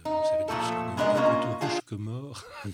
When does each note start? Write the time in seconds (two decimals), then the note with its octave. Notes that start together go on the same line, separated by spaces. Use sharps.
0.05 D#4
0.48 A#2 C#3 F3 A3 A4
0.97 G#3 B3 D4 A#4 D#5
1.15 A#3 C#4 F4 A#4 D#5
1.61 F3 D4 F4 G4 G#4